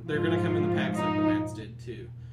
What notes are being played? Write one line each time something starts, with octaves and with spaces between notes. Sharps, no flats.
G#2 F3 F4
D#4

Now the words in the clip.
They're going to come in the packs like the bats did too.